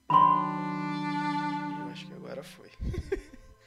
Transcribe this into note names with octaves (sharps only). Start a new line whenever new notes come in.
D#3 F#3 D4 G5 B5 C6